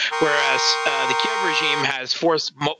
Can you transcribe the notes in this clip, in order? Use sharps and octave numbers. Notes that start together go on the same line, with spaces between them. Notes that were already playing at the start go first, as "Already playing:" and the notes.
A#4 G5 A#5 C6 C#6 D#6